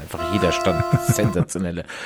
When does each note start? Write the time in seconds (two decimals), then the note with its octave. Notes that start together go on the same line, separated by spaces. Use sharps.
0.18 F4 E5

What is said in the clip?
einfach jeder Stand sensationelle,